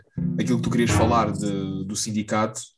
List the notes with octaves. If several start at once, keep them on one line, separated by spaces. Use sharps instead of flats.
D3 F3 B3
F2 G#2